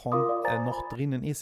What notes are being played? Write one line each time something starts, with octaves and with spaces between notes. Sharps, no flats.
F4 A#4 F5 C6 D6 D#6
D5 F5
C5 G#5 A#5 A6
B5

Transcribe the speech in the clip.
äh, noch drinnen ist.